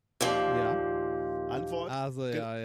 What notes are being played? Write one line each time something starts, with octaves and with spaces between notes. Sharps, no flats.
D#2 A#2 F3